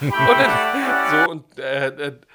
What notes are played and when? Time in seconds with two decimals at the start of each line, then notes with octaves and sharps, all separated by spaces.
0.11 A3 E4 G4 G5 B5
0.46 D5 F#5
0.81 C#4 E4 G4 D5 F#5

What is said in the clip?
und dann so und äh, äh,